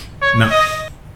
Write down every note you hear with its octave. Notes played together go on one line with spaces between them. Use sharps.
C#5
D#5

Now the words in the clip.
No.